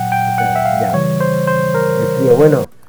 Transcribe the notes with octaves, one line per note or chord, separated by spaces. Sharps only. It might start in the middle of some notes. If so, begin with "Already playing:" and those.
Already playing: A#2 F#3 F#5 G5
G5
F#5
E5
F5
C#3 E3 G3 C#5
C5
C5
A#4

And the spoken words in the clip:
¿eh? Ya. El frío. Bueno,